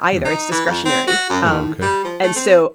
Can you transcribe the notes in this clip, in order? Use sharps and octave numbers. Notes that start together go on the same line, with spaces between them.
D#4
E3
F2
C4
F#4
F#2
A2
G3
F3
A3
C4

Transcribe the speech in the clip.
either. It's discretionary. Um, okay. And so